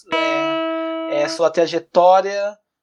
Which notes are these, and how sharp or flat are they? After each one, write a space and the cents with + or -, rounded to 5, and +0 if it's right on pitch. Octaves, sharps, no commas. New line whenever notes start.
E4 -25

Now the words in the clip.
é, é, sua trajetória